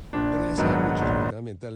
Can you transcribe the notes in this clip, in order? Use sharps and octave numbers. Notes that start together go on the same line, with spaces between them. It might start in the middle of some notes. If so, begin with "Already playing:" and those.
A#1 D4
G#2 D#3 F#3 B3
A#1